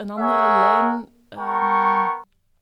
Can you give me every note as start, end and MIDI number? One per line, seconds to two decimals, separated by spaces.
0.19 0.95 68
0.19 0.95 70
0.19 0.95 73
0.19 0.95 76
0.19 0.95 78
0.19 0.95 80
1.38 2.19 59
1.38 2.19 70
1.38 2.19 79
1.38 2.19 81
1.38 2.19 85